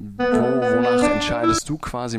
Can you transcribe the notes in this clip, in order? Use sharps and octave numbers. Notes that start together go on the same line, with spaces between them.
B3
A3
B3
B3
B3
D4
E4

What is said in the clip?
wo, wonach entscheidest du quasi?